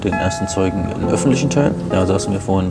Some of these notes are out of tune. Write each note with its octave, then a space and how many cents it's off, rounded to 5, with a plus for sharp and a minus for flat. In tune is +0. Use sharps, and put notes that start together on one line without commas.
E5 +30 G#5 +35
F3 +0 C4 -45 A4 +0
F4 +0 G#4 +0 D#5 +0